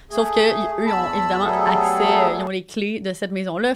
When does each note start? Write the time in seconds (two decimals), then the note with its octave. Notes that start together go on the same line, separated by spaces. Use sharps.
0.11 A3 G#4
0.86 E2 A5 B5 E6
1.43 F#3 G3 A3 B3 G#4 A4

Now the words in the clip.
Sauf que eux, ils ont évidemment accès, euh, ils ont les clés de cette maison-là.